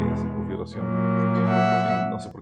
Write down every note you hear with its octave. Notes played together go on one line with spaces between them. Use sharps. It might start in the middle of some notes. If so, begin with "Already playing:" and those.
Already playing: E2 B2 G#3
A#2 F#3 A#3
E5 F#5